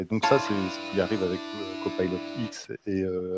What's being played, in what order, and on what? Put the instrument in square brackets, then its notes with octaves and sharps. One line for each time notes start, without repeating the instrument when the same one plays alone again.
[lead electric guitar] D4 B4 [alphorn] E4 [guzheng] F4 C#5 [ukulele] A5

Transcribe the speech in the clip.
Et donc ça, c'est ce qui arrive avec euh, Copilot X et